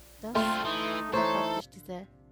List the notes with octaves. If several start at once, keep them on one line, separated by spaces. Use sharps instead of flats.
G3 A3 C4 F4 C6
E3 D#4
E3 D#4 A4 C5 C#5